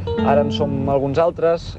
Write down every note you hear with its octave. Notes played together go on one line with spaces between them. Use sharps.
A#4
G2 A3 A4
G2
F3